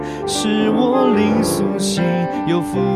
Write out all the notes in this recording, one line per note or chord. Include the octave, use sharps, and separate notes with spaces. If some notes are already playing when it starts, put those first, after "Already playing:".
G2 G4
E2 C3 D#3 B3 C#4
F#3 D4 G#4
C#2 G2 C#3 E3 F3 C#4
G3
G3 A#3 C4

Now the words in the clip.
使我灵苏醒，有复